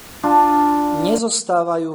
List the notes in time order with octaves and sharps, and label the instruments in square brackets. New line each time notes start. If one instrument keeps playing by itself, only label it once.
[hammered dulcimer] D4 F4